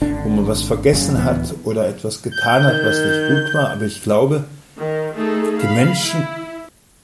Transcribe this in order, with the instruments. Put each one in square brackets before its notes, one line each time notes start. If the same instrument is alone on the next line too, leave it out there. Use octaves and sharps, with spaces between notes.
[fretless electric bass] G#1 D3 D4
F#1 C#3
D1 E3 B3
[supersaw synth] G6
[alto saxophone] D#3
[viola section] D#3
A3 D#4 G#4 A4
F5 B5
E4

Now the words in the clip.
wo man was vergessen hat oder etwas getan hat, was nicht gut war. Aber ich glaube, die Menschen